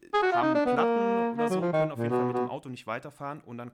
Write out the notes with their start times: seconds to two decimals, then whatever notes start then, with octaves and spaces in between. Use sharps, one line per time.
0.14 G#4
0.23 F#4
0.32 F4
0.42 D#4
0.55 D4
0.65 B3
0.78 A#3
1.37 A#3
1.50 F#3
1.61 F3
1.73 D#3
1.97 A#2
2.09 B2
2.33 B2